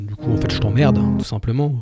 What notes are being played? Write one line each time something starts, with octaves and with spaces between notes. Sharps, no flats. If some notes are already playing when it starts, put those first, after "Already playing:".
F2 C3 D#3
F2 C3 G#3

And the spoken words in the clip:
en fait, je t'emmerde, tout simplement.